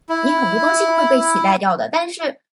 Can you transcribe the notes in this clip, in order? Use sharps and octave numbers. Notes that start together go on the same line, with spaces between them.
E4